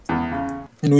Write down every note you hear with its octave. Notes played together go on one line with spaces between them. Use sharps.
E2
C#3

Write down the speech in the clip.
no